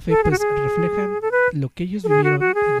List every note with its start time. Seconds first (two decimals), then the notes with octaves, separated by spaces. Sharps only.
0.09 A4
0.24 G#4
0.31 F#4
0.39 G#4
1.22 A4
1.31 B4
2.04 A4
2.09 G#4
2.24 F#4
2.40 F#4
2.54 G#4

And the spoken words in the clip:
Fe, pues reflejan lo que ellos vivieron en